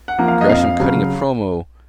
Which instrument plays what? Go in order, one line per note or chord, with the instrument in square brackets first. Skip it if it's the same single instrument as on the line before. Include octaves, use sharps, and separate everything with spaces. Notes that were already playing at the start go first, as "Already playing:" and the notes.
[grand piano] F#5
F3 A#3
F5
D#5
F2 F5
C#3 F#3